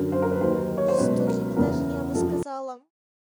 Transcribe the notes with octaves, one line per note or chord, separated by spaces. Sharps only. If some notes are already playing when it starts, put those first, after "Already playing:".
Already playing: F#2 D3 F#3 A#4
C5
A#4
B4
D#2 D#3 F#3 C5
C#5
C5
C#2 B2 F#3 B4
A#4
E2 C#3 E3 A#4
F2 C3 F3 A4